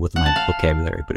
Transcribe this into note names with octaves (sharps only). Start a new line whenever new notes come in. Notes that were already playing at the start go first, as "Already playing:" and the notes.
F#5
A5
F5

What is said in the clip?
with my vocabulary, but